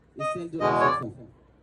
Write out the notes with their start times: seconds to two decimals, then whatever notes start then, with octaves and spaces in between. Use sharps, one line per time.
0.20 D#5
0.60 E2 B2 G#3 D#5
0.81 C#5
0.87 D5